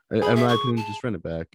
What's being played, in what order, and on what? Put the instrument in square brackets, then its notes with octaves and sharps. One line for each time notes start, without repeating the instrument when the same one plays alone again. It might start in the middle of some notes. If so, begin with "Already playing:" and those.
[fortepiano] G#4 [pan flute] B5
[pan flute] E5
C#6
A5